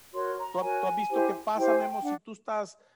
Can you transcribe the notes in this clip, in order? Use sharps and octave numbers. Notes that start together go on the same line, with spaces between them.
F#4 A#4 C#5 C6
A#5
F#4 A#4 C#5 G#5
E4 G4 C5
E4 G4 C5 G5
G#5
G5
G5
D4 F#5